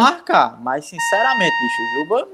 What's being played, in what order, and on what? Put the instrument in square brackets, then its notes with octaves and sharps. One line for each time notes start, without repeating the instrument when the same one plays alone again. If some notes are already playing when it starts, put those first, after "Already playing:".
[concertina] A#5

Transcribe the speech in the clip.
marcar, mas sinceramente, bicho, o Juba